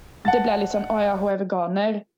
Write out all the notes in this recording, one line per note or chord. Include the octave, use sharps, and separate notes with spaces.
F#5 A5 A6